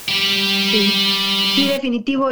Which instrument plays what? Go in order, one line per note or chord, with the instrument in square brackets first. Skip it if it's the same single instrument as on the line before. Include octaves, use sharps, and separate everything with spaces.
[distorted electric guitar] G3 G4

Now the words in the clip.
Sí, sí, definitivo.